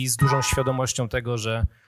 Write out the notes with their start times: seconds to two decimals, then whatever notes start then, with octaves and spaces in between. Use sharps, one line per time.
0.19 A#6
0.22 D#6
0.24 B5
0.27 F#6
0.30 A5